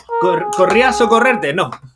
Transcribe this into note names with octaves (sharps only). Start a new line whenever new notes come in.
A#4
G#4